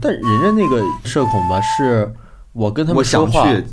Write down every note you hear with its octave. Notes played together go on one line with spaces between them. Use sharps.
C#6
C6
B5
A5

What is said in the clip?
但人家那个社恐吧，是我跟他们说话，